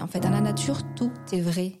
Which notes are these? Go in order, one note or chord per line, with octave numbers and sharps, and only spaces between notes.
G#2 C#3 A3 E4 F4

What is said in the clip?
En fait, dans la nature, tout est vrai.